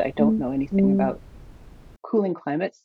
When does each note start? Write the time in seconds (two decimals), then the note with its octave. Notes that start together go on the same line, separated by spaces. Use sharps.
0.19 A3
0.73 G3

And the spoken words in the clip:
I don't know anything about cooling climates.